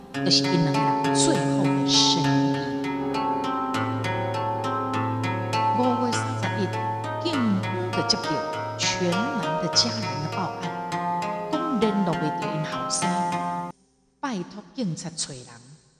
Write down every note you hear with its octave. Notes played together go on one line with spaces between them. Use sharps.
C#3
F#3
A3
C#3
C#3
F#3
A3
C#3
C#3
F#3
A3
C4
A2
F#3
A3
C4
A2
F#3
A3
C4
A2
F#3
A3
D#4
A2
F#3
A#3
D#4
A2
F#3
A#3
D#4
A2
F#3
A#3
F3
F3
G#3
C4
F3
F3
G#3
C4
F3
F3